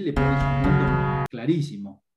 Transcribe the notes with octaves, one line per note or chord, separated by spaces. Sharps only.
C#3 B3
A3
B2 F#3
E3